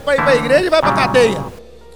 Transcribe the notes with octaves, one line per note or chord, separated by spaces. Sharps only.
D3 E3 A3 A#3 E4
A#2 C#3 F#3 G3